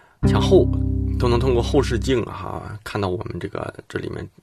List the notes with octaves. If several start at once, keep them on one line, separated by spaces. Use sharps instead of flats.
C2 G2 C3 G3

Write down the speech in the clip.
墙后都能通过后视镜哈看到我们这个这里面